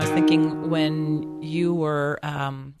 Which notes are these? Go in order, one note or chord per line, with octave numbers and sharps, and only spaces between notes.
D#3 F#3 D#4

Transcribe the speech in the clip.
was thinking when you were um,